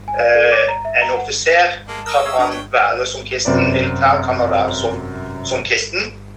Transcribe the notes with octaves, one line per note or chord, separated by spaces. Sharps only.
G#5
F5
A4
D6
A#5
E5
A#5
F#5
G#3 A#3 A5
A#4 D#5 E6
E5 F5 C#6 G#6
D4 A#4 B4 A#5
C#5 G5
F#2 C3 C4 B4 D5